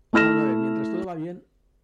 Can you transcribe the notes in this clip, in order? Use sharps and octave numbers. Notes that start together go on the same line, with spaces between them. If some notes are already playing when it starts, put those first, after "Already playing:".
A3 E4 F6 A#6 E7